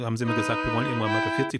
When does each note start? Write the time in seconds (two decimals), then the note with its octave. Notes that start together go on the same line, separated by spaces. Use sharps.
0.25 D#4 B4
1.04 E4 G5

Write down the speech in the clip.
haben sie immer gesagt, wir wollen irgendwann mal bei 40